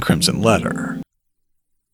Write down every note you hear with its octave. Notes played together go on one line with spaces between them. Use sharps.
D#3
F3
G3
A3
A#3
A3
A#3
C4
A#3